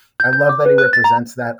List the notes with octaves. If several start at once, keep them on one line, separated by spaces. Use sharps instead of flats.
G6
G6
D6
B4
F#6
A6
A#5